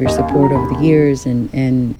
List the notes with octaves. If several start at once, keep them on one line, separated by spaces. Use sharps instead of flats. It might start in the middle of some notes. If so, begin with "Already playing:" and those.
D#2 D#5
F5
C#3 F#3 G#5
A#5
D#2 B5
C#3 F#3